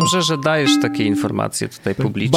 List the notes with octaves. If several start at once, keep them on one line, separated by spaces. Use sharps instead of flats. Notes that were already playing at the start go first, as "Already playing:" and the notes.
C6
D4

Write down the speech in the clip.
Dobrze, że dajesz takie informacje tutaj publicznie.